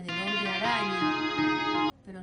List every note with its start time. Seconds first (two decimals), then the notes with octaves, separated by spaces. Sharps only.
0.09 F4
0.28 F4
0.45 G4
0.65 F4 G#4
1.01 D#4
1.38 D#4
1.74 F4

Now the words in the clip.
del hombre araña? Pero